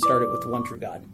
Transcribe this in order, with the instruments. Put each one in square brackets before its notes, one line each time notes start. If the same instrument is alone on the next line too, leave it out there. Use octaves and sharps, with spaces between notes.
[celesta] E4 B4 D5 D6
C#6